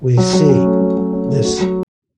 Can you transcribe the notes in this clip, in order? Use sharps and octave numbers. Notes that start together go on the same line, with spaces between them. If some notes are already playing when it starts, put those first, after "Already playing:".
F#3
F#3
C#4
A3
F#3
F#3
C#4
A3
F#4
F#3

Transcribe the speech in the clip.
We see this